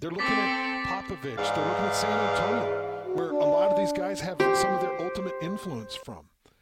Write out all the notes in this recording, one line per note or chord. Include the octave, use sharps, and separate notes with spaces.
C4 A4 G5 D6 A6 B6
G#2 E3 D5 F5
F#4
D4
G4 C5